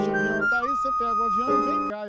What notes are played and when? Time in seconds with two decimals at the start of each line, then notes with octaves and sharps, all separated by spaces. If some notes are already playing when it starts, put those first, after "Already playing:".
Already playing: D#3 G#3 C4 G4
0.13 G6
0.40 F6
0.61 D6
0.67 D#6
1.47 G3 D4 G#4 C5